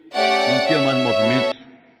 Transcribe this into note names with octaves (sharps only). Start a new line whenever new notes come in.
A3 C#4 G4 D5 F#5
C#5 E5
B3 F#4 A4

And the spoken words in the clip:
não tinha mais movimentos,